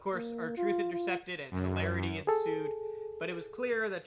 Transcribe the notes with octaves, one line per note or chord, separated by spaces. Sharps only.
A#3
F4
F4
F#2
G#4 A4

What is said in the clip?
course, R-Truth intercepted and hilarity ensued, but it was clear that